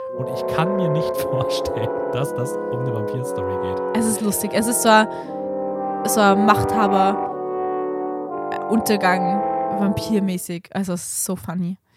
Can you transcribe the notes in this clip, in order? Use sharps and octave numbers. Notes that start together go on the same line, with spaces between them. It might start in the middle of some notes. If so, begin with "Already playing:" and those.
Already playing: C5
B2 F#3 A3
C5
D2 C#3 F3 A3 C4 C5
B4
G#2 F3 G#3 B3
F#2 C#3 F#3 B4
F2 C3 D#3 A#4
G2 D#3 G3 C4
G4
G2 D#3 G3 B3 G4
F#4
D2 D3 F#3 B3 F#4
G2 D3 G3 F4
C4
G#2 E3 A3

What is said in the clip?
und ich kann mir nicht vorstellen, dass das um eine Vampir-Story geht. Es ist lustig. Es ist so ein, so ein Machthaber äh, Untergang vampirmäßig. Also es ist so funny.